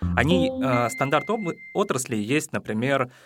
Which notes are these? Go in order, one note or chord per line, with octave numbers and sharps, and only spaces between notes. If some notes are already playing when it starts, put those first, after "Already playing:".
F2
C4
C7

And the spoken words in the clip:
Они, э, стандарт отрасли есть, например,